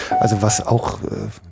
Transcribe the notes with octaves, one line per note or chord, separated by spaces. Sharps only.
F#5